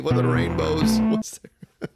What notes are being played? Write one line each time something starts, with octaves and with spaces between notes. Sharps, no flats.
B2
E1
E1
B1 A3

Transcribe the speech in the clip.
What are the rainbows? What's there?